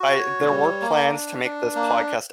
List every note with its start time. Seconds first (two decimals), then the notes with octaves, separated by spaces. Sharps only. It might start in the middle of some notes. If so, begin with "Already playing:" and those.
Already playing: F#4
0.19 C#5
0.50 G3
0.81 A#3
1.13 D4
1.44 D4
1.75 A#3